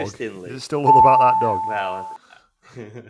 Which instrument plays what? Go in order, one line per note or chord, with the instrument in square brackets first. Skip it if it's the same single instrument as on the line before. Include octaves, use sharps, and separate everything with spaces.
[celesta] A5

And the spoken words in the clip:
interestingly- Is it still all about that dog? Well,